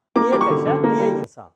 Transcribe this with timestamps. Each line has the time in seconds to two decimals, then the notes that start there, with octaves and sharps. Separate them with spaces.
0.16 A#3 D6
0.32 G3 D6
0.41 C#6
0.50 D3
0.67 D3
0.84 A#3
1.00 G3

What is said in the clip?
Niye beşer, niye insan?